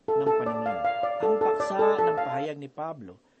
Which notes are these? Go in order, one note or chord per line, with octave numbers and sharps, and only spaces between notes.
A4
A4
D5
F5
F5
D5
A4
A4
D5
A4
A4
F5